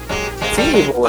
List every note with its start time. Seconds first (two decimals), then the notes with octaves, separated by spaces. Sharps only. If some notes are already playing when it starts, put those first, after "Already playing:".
0.09 F#3 G#3
0.41 G#3 A#3
0.52 A#3
0.57 G3 A3
0.73 F#3 G#3